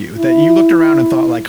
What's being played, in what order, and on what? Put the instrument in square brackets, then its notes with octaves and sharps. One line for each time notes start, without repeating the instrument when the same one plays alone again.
[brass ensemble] E4